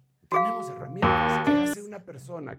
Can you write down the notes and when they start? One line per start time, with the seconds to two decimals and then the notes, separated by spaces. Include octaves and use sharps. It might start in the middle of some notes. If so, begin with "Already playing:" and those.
0.32 F#4 G#4 F5
1.02 D#2 F#4 G#4 A#4
1.47 D4